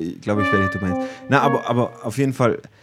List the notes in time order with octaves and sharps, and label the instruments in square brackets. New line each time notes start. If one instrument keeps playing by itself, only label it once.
[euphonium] C#4 [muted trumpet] D5
[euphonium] C4
[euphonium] A#3 [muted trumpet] C#5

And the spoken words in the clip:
glaube ich, welche du meinst. Na, aber, aber auf jeden Fall,